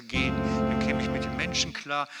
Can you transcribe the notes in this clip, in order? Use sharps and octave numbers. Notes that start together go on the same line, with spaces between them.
C#2 F#2 D3 F3 A3 C4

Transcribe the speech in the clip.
gehen. Dann käme ich mit den Menschen klar,